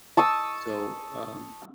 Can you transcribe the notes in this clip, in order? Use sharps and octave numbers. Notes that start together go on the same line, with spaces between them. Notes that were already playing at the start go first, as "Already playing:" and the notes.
A5 C#6 D#6 E6